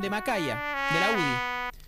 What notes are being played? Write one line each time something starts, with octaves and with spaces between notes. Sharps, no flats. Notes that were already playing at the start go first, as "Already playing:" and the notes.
Already playing: F#4
D4
C#4
B3